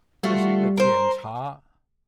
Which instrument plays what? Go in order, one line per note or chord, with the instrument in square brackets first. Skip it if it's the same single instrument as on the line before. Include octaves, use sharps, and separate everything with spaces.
[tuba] G3 [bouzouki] A3 F4 F#4
[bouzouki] A#4 C5